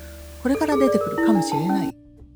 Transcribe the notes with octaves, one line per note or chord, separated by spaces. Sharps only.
A4
G#4
D5
A#4
E4
D4
A5
C#4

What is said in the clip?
これから出てくるかもしれない